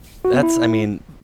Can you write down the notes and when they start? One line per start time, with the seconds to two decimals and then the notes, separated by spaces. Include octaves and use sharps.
0.25 F#4
0.34 B3
0.43 E4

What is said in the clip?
that's I mean